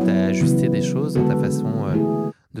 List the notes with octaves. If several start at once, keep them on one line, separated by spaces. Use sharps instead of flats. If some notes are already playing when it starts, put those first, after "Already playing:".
Already playing: F#3 B3 E4
C#3 E3 B3
D3 G#3 B3 F#4 A4
E3 A3 E4 G#4